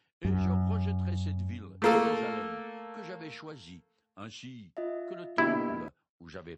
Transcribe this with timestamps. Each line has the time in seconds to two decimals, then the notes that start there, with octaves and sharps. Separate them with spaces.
0.25 F#2
1.82 A3 A#3 A4
4.77 F4 D#5 E5
5.38 B2 D3 A#3 E4 G4